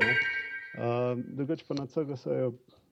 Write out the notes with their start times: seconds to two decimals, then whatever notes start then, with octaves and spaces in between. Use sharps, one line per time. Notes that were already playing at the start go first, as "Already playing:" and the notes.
0.01 G6 A#6 B6 C#7 D7 F7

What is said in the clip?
Uh, Drugač pa na CGS-u,